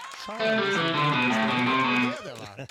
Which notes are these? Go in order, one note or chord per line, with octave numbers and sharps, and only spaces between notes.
A3
G3
E3
D3
B2
A2
B2
C3
B2